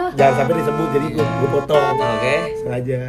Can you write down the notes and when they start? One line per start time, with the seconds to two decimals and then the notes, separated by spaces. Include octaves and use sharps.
0.19 A3 B3 C4 F#5
0.51 F4 A4
1.18 A#2 E3 C#4 F4
1.74 F#4 A4 F5
2.00 A3 D5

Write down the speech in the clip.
jangan sampai disebut. Jadi gue Iya. gue potong. Oke. Sengaja.